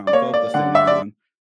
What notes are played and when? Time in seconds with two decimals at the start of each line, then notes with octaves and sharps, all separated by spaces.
0.07 D5
0.13 A#3 C#5
0.34 D5
0.54 D3 F#5
0.75 E5
0.87 D5